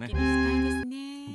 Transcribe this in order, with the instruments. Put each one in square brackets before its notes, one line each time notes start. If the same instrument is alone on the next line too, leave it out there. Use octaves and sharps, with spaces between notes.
[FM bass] D2 [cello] C4 [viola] G4 G#5